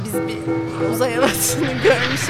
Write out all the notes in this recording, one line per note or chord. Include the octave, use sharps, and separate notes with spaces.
C#4 E4 G#4 B4 G5
C#4 E4 G#4 B4 G5
C#4 E4 G#4 B4 G5
C#4 E4 G#4 B4 G5
B4 E5 A#5 C#6
B4 E5 A#5 C#6